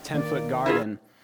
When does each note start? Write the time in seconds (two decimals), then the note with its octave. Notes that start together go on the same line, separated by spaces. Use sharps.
0.14 D#3 A#3 D5
0.66 E4 F4 G#4 A#4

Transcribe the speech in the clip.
ten foot garden.